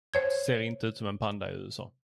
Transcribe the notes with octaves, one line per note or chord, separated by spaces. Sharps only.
C5 C#5 G#6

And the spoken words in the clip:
ser inte ut som en panda i USA.